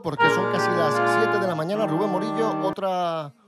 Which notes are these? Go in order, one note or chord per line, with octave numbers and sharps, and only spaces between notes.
A#2 G#3 D4 A#4
G4
F4
D#3 G3 D4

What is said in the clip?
porque son casi las 7 de la mañana, Rubén Morillo, otra,